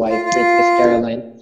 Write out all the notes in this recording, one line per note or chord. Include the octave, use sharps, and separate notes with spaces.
F4
F4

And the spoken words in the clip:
wife, Princess Caroline.